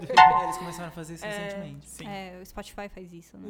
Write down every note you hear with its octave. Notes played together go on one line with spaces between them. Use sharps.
F#5 A5 A#5 C6